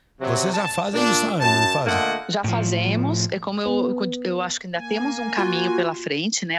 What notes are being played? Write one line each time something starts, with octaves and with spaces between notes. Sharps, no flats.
C3 F#3
A5
A#2 D4
F#2 A5
A#2 D3 A3 A#3 D#5 F#5
A2 F3
B3
A#3 G#5
F4 F#4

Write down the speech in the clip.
Vocês já fazem isso na Anima, não fazem? Já fazemos, é como eu, eu acho que ainda temos um caminho pela frente, né?